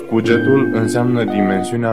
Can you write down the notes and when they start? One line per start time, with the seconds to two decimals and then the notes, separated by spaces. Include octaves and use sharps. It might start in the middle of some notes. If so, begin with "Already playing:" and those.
0.24 A2 B3 D4 F4 G6
1.28 D#5 F#5